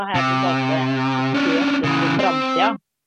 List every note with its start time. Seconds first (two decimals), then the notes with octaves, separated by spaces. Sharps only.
0.15 C3
1.34 C#4 D4
1.84 C#3 E3
2.19 C4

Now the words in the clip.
har jeg på en måte förstört lite på framtiden.